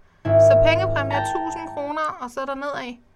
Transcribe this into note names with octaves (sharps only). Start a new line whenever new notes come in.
G#1 E4
G5 A5 A#5